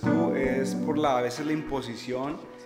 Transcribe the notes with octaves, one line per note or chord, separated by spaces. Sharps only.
A#2 F#3 B3 D4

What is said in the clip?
tú, es por la, a veces la imposición